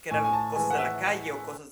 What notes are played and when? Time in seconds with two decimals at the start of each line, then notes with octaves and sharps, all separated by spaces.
0.11 A2 G#5
0.24 G#5
0.33 A5
0.56 E3 G#3 G#5
0.70 F#5
0.78 E5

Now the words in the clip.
que eran cosas de la calle o cosas